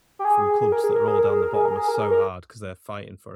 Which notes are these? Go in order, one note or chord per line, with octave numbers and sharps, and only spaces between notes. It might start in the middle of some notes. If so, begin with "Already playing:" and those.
G4
G#4
G#4
A#4
G#4
A#4
G#4
A#4
G#4
A#4
G#4
A#4
G#4
A#4
G#4
A#4